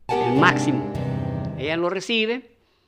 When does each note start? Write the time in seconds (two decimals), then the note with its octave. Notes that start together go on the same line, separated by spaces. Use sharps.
0.09 B3 G4 A#4 F#5 G#5 A5
0.35 G#2 C3 G#3 A#3 D4
0.95 E2 G2 C3 D#3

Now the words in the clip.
El máximo. Ella lo recibe